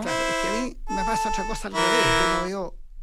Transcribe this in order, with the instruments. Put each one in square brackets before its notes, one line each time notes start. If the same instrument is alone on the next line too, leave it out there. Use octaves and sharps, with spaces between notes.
[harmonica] E4 C5
A4
E3 E4 A#4